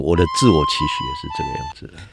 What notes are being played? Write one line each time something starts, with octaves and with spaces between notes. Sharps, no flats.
B5
C6
C6
B5
A5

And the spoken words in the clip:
我的自我期许也是这个样子的。